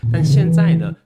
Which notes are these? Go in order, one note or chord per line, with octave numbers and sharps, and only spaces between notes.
A#2
D#3
C#3
E3